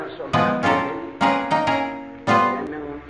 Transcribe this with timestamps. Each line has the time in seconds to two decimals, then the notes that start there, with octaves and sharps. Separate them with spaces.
0.33 F3 G#3 B3 E4 B4
0.63 C#4 F4 G4 A4 A#4
1.21 A#3 C4 C#4 G#4 A#4 B4
1.51 A#3 D#4 G5
1.67 C#4 E4 G#4 A#4
2.27 G3 B3 F4 B4 C5